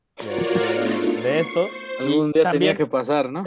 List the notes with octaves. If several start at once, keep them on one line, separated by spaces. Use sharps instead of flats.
F4 F#4 A#4 C#5 D5
A3 B3 D4 D#4 F4 A4
C#6 C7
C5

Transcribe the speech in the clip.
de, esto. algún día tenía que pasar, ¿no?